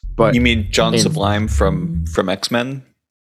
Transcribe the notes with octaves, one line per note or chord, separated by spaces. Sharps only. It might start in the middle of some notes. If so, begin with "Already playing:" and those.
F1
D3
D2
F#2
F#1
E3
D#3
G2
C#2
D#3
E3
D#2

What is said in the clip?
but You mean John in- Sublime from from X Men?